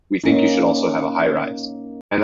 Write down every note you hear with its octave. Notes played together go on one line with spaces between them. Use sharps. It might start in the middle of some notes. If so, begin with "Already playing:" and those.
A#3 C#4 D#4